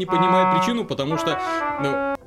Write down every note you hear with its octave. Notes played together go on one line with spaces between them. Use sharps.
F#3
D4
E4
F#4
E4
D4
C#4